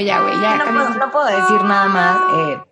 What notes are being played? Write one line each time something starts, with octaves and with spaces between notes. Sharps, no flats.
G4
F#4
G4
G4
F#4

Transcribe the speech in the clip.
ya, güey, ya. No puedo, no puedo, decir nada más. Eh,